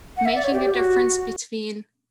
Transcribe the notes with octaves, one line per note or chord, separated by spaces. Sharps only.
F#5
E5
D5
C#5
G4
F#4